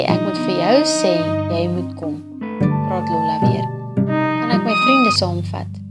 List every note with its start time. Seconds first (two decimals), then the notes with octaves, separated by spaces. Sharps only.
0.10 D#4
2.41 A3 B4
2.72 A5
4.09 D#4
4.69 D#6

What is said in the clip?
ek moet vir jou sê jy moet kom. Praat Lola weer. Kan ek my vriende saamvat?